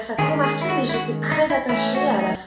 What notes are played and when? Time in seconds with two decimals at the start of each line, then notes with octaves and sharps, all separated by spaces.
0.18 D#3 G#3 C#4 G#4
0.44 G#4
0.61 E4
0.69 F#4
0.89 E4
0.94 F#4
1.32 D#4
1.50 E4
1.69 E3 A3 C#4 E4
1.95 F#4
2.19 D#4